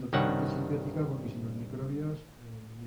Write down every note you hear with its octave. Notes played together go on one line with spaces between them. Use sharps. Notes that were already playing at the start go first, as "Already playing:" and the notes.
C2 G2 D#3 G3 C#5 F#5